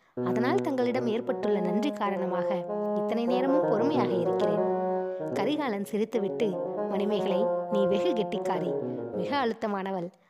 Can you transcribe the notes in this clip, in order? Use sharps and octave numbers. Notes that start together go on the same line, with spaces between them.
B2
A#2
B2
F#3
G#3
F#3
F3
F3
G#3
F3
F#3
F3
D#3
A#2
B2
A#2
F#3
G#3
F#3
D#3
B2
C#3
F#3
C#3
D#3
F3
F#3
G#3
F#3
G#3
F#3
F3
F3
F3
F#3
F#3
D#3
C#3
B2
A#2
G#2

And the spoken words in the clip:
அதனால் தங்களிடம் ஏற்பட்டுள்ள நன்றி காரணமாக இத்தனை நேரமும் பொறுமையாக இருக்கிறேன். கரிகாலன் சிரித்துவிட்டு மணிமேகலை நீ வெகு கெட்டிக்காரி மிக அழுத்தமானவள்.